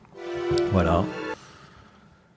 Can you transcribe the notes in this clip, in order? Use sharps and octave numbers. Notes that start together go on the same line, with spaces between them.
F4 G4 B4 D5 E5 F#5
D#4 G4
A4 B4 C#5 A5 F6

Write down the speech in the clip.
Voilà.